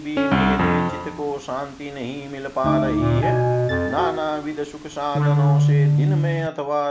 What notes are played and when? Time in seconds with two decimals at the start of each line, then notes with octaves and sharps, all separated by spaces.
0.17 C#4
0.31 C2
0.59 F2
2.64 D2 A3 D#4 D6
2.99 A#2
3.23 B2 G#5
3.69 F2 A6
3.98 F#4
5.15 D3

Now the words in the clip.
भी मेरे चित्त को शांति नहीं मिल पा रही है। नाना विध सुख साधनों से दिन में अथवा